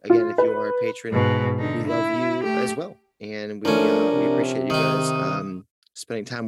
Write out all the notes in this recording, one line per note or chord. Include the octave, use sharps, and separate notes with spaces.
F4
B4
G#2 B2
D3 D#4
E4
A3 G4
F3 A3 C#4 D4 A#4
C3
D#3 D#4 D#6